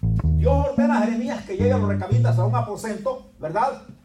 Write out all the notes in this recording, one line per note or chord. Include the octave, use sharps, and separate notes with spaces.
A1
D#2
A#3
G2
A#2